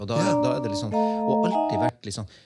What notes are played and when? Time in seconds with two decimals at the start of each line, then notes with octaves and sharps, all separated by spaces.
0.15 D4 D5 A#5
0.91 A3 A4 D#5 F5 A#5
1.51 D#4 D#5 E5 F#5 G#5 A#5